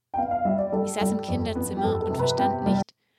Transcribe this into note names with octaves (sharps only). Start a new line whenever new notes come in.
G5
B3 F5
F5
G3 E5
D5
G3 A4
G3
F2
B3
G4
F2 A4
A4
C3
B4
B3 G4
G3